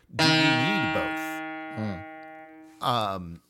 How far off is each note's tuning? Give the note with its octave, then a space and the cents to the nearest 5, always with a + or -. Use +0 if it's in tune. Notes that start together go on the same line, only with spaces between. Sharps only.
D#3 +25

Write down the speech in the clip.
do you need both? Mm. Um,